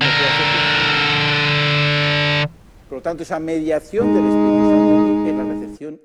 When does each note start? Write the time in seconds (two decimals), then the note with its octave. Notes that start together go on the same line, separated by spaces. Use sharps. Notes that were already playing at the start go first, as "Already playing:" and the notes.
0.01 D3 A#4
4.00 G#3 D#4